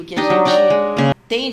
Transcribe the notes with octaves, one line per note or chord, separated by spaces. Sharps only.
D4 D#4 G4 D#5
F#3
D5 F#5 G5 A#5
G#3
C#3 A#3